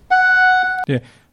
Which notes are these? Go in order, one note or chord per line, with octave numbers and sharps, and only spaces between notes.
F#5